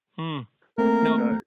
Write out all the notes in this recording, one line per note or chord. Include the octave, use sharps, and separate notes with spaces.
A3 A#3 C4 A#4